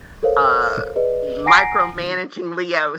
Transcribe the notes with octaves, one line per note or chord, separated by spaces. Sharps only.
A4 A#4 C5 C#5 F5
G#4 B4 D5 D#5
F#5 G#5 A#5 A#6 C7 D7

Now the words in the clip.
Uh, micromanaging Leo.